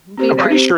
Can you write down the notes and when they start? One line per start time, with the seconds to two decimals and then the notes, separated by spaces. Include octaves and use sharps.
0.18 C4 G4 C5
0.51 C4 G4 C5